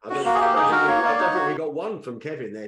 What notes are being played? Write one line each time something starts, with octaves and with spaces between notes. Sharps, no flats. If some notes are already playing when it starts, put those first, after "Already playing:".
F#4
A#3 F#4
G#4
A#3 G4
D#4 G#4
F#4 A#4
A#3 C#5
A#3 D5
D#4 C#5
F#4